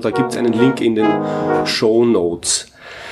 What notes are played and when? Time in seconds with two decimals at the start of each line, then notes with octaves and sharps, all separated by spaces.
0.12 B2 A#3 F#4 A#4
0.57 F#4 A#4
1.01 G#2 D#3 G#3 B3 E4 G#4
1.46 F#4 A#4